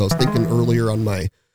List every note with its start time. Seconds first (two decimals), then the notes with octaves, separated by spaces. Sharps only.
0.11 E3
0.19 D#3
0.27 G#3
0.35 E3